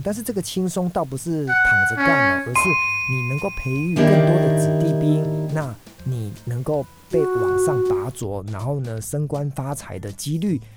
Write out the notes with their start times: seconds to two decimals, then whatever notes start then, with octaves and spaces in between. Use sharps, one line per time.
1.49 F#5
1.97 C#4
2.56 C6 D#7
3.96 D#3 A#3 D4 E4 G4
7.13 F#4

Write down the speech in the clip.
但是这个轻松倒不是躺着干哦，而是你能够培育更多的子弟兵，那你能够被往上拔擢，然后呢升官发财的几率。